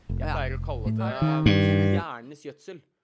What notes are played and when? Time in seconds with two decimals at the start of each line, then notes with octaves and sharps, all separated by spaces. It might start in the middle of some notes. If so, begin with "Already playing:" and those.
0.09 F1
0.86 A2
1.22 D#3
1.46 G2